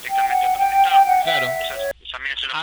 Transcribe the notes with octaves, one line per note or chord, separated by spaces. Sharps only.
G5
F#5
G5
G5
F#5
E5
C#5